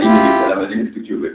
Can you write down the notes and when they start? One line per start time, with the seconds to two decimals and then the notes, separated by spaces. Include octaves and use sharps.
0.01 G4
0.05 E4
0.09 F4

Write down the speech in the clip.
ini, dalam hal ini setuju